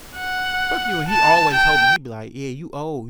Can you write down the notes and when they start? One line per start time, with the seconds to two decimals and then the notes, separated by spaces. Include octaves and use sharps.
0.16 F#5
1.08 A5
1.54 G5